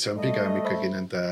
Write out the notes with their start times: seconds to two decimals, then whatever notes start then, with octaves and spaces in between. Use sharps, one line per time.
0.16 G3 A3 D#5
0.65 C5 E5 B5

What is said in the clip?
see on pigem ikkagi nende